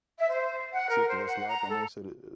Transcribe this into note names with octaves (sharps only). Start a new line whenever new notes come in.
E5
C5
F#5
A#4
C5
F#5
A#5
A4